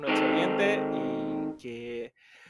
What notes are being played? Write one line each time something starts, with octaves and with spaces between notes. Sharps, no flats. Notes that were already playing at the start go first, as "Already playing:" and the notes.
D#3 G#3 C4 D#4 G4 A4